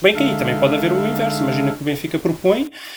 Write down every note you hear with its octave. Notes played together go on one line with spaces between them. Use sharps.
D3 G#3 D#4 A4 E5 F5